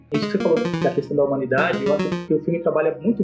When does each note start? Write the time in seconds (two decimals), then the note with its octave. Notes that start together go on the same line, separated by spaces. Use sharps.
0.14 A3
0.22 G#3
0.40 A#3
0.57 A#3
0.65 F3
0.73 E3
0.82 F3
1.58 F#3
1.73 G#3
1.86 G3
1.99 F#3
2.12 F3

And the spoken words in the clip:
Isso que você falou da questão da humanidade, eu acho que o filme trabalha muito